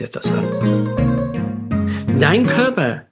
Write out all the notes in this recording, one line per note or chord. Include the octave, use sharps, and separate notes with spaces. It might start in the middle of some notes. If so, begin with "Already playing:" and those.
A#2 F3 G#3 G#4
A#4
C5
C#5
A#2 G#3 D#4 C5
A#4
C5
C#2 C3 D#3 A#3 C#5
C5
C#5
G#2 F3 A#3
F#2 C#3 G#3 D#5
G#2 F3 A#3
D#3 F#3 C#4 C#5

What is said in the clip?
etwas an. Dein Körper